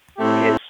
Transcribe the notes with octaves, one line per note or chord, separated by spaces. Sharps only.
A2 A3 C4 G4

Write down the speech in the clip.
es